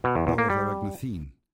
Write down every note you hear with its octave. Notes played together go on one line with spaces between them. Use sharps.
B2
E2
E2
A#3
G3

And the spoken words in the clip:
þá er það vegna þín